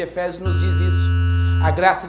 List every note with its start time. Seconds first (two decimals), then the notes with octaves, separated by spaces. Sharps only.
0.46 F2